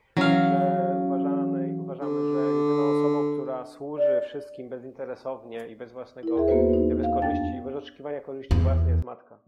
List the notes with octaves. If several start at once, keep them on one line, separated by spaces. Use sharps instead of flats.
E3 F#3 C#4 F5
D3
D5
E4 A#4
D#2 G#4 E5
A#3 B3 F#4 B4 C5
D#4
F5
F2 B3 D4 G5 A6
E2